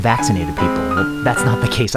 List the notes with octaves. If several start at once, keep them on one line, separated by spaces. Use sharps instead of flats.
B5
D3 G#5
G#3 C4 B5
D#6
D3 F6
G3 B3 F6